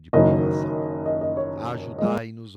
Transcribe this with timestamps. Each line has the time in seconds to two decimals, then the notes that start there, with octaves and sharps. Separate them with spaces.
0.13 F#1 F#2 D#3 F#3 D#5
1.06 D#5
1.21 D#5
1.37 C#5
1.98 A#2 G#3 D#5